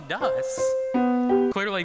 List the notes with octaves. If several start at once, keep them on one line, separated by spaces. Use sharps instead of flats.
C5
C5
B3
G4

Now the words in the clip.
does. Clearly